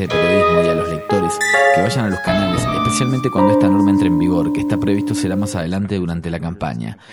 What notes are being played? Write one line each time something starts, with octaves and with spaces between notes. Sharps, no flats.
G#4 B4 D#5 E5
G#4
A6 B6
G#4 C#5 F5
G#5
B1 D4 A4 E5
D#1 A2 D#5
A3 C4 D4 D6
D4 C5 A#5 B5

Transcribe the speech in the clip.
de periodismo y a los lectores que vayan a los canales, especialmente cuando esta norma entre en vigor, que está previsto será más adelante durante la campaña.